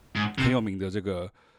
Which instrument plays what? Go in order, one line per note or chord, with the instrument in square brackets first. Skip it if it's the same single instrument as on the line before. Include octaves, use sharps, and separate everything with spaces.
[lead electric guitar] G#2
C3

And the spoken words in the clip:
很有名的这个。